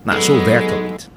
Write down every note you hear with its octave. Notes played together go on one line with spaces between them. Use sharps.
G#2 F#3 G#3 B3 D#4 A4 E6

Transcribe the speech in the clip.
Nou, zo werkt dat niet.